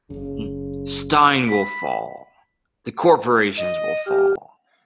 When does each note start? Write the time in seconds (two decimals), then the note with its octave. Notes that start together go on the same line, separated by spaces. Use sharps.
0.10 F#1 F#2 C#3
1.47 B5
3.57 D#5
4.06 G4 F6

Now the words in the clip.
Hmm. Stein will fall. The corporations will fall.